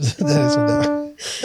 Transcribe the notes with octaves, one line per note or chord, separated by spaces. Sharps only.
D4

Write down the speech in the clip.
Det er liksom det.